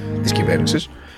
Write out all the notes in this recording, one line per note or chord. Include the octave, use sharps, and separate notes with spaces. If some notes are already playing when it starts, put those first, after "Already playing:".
Already playing: G#2 D#3 A#3
G#4